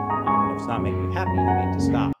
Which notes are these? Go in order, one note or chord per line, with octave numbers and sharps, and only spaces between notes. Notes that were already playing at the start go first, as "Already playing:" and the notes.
Already playing: G#2 G#3 C#4 F#5 G#5 C#6
A#5 D#6
G#2 G#3 C#4 G#5 C#6
F#2 F#3 C#4
F#2 F#3 C#4 A#5
G#5
F#5 A#5
C#2 C#3 A#3 C#4